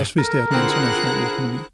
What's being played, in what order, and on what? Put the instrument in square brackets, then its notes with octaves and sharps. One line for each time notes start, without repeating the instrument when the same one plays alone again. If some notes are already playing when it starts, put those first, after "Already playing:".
[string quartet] A4 [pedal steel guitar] A#4
[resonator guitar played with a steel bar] D3 C4 [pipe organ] E4 G#4 [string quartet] F4 F#5 F#6